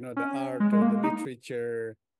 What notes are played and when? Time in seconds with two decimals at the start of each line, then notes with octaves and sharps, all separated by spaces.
0.16 C#4
0.60 G#3
0.72 G#3
0.82 A#3
1.03 D#4